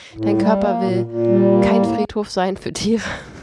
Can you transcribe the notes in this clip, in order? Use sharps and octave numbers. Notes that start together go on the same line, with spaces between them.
A2
G3
A#3
A#2
A#2
G3
A#3
A2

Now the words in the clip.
dein Körper will kein Friedhof sein für Tiere